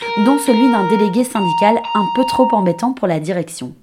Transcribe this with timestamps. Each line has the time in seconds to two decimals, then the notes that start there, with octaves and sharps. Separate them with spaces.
0.02 A#4
0.48 A#4
1.36 A#5
1.85 A#5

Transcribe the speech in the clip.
dont celui d'un délégué syndical un peu trop embêtant pour la direction.